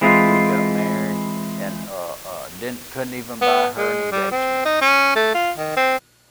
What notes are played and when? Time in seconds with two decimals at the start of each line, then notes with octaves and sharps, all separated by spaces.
0.01 E3 G#3 C4 E4 F4
3.41 B3
3.78 G#3
4.12 G3
4.31 C4
4.65 D#4
4.81 C#4
5.15 A3
5.34 F4
5.57 D#3
5.76 C4